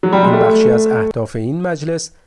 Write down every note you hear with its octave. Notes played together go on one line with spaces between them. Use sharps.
F#3
G3
G#3
A3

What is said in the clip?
این بخشی از اهداف این مجلس